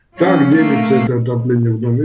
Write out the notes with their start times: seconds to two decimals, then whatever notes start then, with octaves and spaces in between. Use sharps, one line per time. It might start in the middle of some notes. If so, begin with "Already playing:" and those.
0.14 F3 C#4
0.54 A3 A#3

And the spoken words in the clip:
Как делится это отопление в доме?